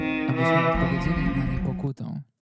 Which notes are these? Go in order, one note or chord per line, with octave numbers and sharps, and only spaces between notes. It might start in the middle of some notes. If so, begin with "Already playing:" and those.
Already playing: D#3 C4
E3
F3 B3
C4
B3
C4
C#4
A3
G#3
F#3